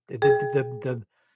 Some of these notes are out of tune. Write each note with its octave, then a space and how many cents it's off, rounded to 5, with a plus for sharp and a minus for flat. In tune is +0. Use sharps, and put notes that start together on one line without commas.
G#4 +10 G5 +15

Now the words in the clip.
The, the, the, the,